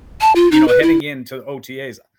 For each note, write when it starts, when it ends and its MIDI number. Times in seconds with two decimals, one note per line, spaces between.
0.21 0.32 81
0.36 0.50 65
0.51 0.65 63
0.68 0.82 71
0.82 0.98 64